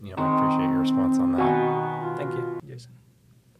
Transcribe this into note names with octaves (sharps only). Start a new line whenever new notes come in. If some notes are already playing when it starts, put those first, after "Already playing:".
D#3 G#3 C4
B2 D#3 F#4 B4 G#5 C#6
F4